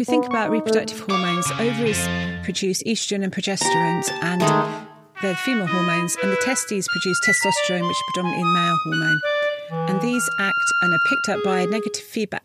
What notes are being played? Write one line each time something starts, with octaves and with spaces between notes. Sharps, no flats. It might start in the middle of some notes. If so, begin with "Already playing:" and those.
B3
C#6
D#4
A3
C#5 F5 D6
C#3
F2 F3 A6
G4 A#5
A5
D#3 G#3 A3
F#4
E4 D#5
E4 B4
F6
B6
A#5
D5
C6
G#5
D#6
F#6
D5
E3
F6
G#4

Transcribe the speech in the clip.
we think about reproductive hormones, ovaries produce estrogen and progesterone, and they're the female hormones, and the testes produce testosterone, which is predominantly male hormone. And these act and are picked up by a negative feedback